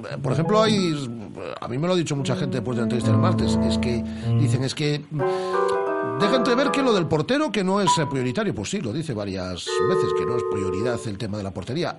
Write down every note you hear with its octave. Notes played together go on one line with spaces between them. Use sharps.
C#3
C#3 E5
F3 B4 G#5
B2 D#3 E3 A3 A#3 D4
E6
F#3
A3
A2 C4
E2 A3
A#2
F#3 G5 C6
G4 A#4 B4 C#5
B4 E5
D#4 E5
F3 E4 G4 E5
G#4 D5
B5
F#4 A4 A#4 A5 C6 D#6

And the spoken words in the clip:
por ejemplo, hay, a mí me lo ha dicho mucha gente después de la entrevista del martes, es que dicen, es que Deja entrever que lo del portero que no es eh, prioritario, pues sí, lo dice varias veces, que no es prioridad el tema de la portería.